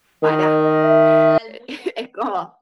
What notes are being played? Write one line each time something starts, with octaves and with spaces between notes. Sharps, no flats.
D#3 D#5
D#5
D#5
E5